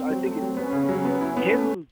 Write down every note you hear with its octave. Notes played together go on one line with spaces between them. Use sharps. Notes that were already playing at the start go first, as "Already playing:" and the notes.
Already playing: C4
F#3
A3
F#3
B3 C#4
C#3
F#3
B3
E4
B3
A3